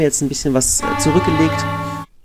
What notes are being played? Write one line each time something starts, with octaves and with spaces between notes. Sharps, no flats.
E2 G#2 C#4 D4 D5